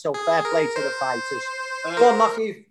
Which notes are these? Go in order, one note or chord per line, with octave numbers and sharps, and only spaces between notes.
G#4
A#4
C5
A#4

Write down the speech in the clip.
So fair play to the fighters. Um, Go on, Matthew.